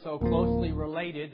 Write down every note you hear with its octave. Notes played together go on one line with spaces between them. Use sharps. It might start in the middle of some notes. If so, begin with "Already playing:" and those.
D1 F3 A#3